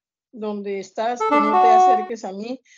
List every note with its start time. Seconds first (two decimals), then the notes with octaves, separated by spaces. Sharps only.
1.20 A4
1.31 D4
1.42 D4
1.53 F#4